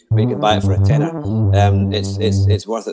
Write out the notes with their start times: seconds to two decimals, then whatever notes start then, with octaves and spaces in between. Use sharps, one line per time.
0.11 A2
0.23 B2
0.36 D3
0.50 G2
0.63 G2
0.77 G2
0.90 D3
1.04 E3
1.17 D3
1.25 G2
1.31 A2
1.44 G2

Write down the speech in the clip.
or you can buy it for a tenner. Um, it's it's it's worth it.